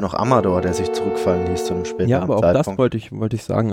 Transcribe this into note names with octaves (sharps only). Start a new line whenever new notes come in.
A#3 F#4 A4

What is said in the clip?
noch Amador, der sich zurückfallen ließ zu einem späteren Zeitpunkt. Ja, aber auch Zeitpunkt. das wollte ich, wollte ich sagen.